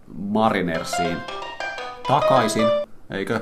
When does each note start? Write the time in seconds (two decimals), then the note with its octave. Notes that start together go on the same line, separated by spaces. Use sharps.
0.74 C4
0.93 F5
1.05 C5
1.28 G3
1.42 A#5
1.60 G5
1.78 B3
2.05 B4
2.22 D#5
2.36 E4
2.59 D5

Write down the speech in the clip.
Marinersiin takaisin, eikö?